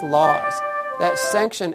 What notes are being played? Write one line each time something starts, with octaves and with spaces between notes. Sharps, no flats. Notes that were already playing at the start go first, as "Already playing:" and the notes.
Already playing: G5
D5
D5
C5
E5